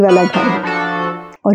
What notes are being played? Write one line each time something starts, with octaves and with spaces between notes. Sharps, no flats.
B3 B4 C#6 F6
F#3 B3 D4 A#4 C5 E5
F3 D4 F#4 A4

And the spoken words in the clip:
والا گھر ہو۔ اور